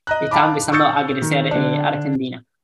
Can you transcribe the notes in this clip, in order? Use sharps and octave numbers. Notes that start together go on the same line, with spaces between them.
D#5 A#5 F#6
F5 A5 B5 D6
C#6 D#6 E6 G6 A6 C#7
D#3
D3 D4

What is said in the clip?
estaba empezando a crecer eh, Argentina.